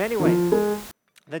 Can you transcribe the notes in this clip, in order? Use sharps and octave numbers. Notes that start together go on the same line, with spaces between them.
D#3
F3
G#3